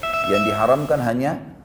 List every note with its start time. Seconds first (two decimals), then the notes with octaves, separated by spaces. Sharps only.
0.03 E5
0.14 E5
0.24 E5
0.34 E5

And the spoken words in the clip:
Yang diharamkan hanya